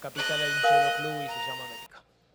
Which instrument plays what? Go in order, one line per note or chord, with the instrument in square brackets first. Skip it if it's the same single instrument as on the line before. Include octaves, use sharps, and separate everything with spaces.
[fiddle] D#5 F#6
[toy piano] A#4 F5 G#5
[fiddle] A#5